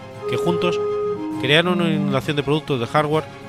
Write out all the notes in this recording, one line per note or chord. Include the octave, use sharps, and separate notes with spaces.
G#4
D#4
G3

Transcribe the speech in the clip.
que juntos crearon una inundación de productos de hardware